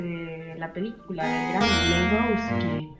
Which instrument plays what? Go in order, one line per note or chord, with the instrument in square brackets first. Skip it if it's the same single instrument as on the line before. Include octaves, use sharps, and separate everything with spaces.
[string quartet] B3 G#4 A#5
[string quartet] E2 F#6 [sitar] A#3
[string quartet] A3
G2 A#2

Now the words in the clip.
de la película del gran Lebowski?